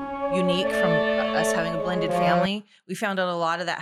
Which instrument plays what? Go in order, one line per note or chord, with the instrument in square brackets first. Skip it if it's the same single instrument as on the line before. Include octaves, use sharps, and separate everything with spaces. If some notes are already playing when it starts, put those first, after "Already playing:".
Already playing: [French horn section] C#4 [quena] C#5
[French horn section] A3 [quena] D5
[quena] C#5
D5
C#5
[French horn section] G#3 [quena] C#5
[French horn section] F3